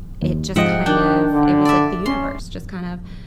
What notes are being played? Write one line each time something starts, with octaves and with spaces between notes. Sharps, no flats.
D#2
G#2 C3 F3 D#5 E5 F#5 G5
D#3 D4 G5 F#6 G6
D3
D5 E5
C#4 C6